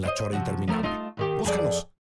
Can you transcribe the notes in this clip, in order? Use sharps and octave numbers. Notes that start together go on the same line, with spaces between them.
C5 D#5
C3 F3 F#4
F3 A3 A#4
A3 D#4 F4
D#2 D#3 G4
F2 G#4 D5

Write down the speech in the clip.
La Chora Interminable. Búscanos